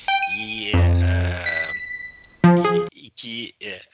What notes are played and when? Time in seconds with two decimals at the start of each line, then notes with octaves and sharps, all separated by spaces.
0.08 G5
0.22 D#7
0.74 F2
1.46 B6
2.44 F3
2.65 G#4